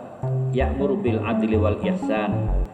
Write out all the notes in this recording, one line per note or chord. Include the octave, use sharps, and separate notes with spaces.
C3
D2
G3
G#2
A3
F#2
F#3
C#4
G#3
A2
F#1